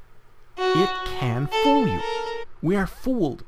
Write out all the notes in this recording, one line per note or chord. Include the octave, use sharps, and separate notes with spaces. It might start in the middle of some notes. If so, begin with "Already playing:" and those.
F#4
A4
A#4